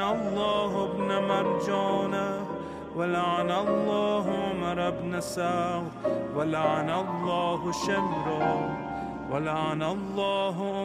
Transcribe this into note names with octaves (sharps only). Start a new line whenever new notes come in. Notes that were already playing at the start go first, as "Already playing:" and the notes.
F5
D#3 F#3 A#3 D4 F4 D5 E5
C#5 D#5
C5 D5
A#4
D#3 F#3 A#3 D4 F4 A#4 C5
A#4 C5
B4 C#5
C5 D5
D#3 F#3 A#3 D4 F4 B4 C#5
A#4 C5
B4
D#3 F#3 A#3 D4 F4 A#4
E3 G#3 C#4 F4 B4
E3 G#3 C#4 F4
C5 D5
E3 G#3 C#4 F4 C#5 D#5
E3 G#3 C#4 F4 D5 E5
A#2 G3 C4 E4 C#5 D#5
C5 D5
A#2 G3 C4 E4
A#2 G3 C4 E4 C#5 D#5
A#2 G3 C4 E4 D5 E5
F#5 G#5
G#5 A#5
A5 B5
D3 F#3 A3 C#4 F4 A#5 C6
A5 B5
A#5 C6
A5 B5
D3 F#3 A3 C#4 F4 A#5 C6
A5 B5
G#5 A#5
F#5 G#5
D3 F#3 A3 C#4 F4 F5 G5
D3 F#3 A3 C#4 F4
C#3 F3 A3 D4 F4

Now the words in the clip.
الله ابن مرجانة ولعن الله عمر بن سعد ولعن الله شمرا ولعن الله